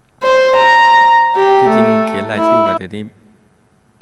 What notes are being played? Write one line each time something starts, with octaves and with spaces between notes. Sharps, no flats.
C5
A#5
G4
A3
E4